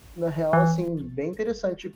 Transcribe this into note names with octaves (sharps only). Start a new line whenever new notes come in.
E3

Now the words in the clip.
na real, assim, bem interessante.